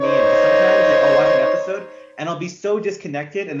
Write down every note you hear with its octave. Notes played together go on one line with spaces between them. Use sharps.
D#4 C5 C#5